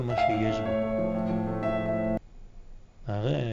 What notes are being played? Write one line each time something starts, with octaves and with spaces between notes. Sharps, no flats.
E5
A2 F5
A2
E5
A3
A2 C#5
A3
F3
A2
F3
A3
F3 E5
A2
E5
A2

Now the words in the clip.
מה שיש בו. הרי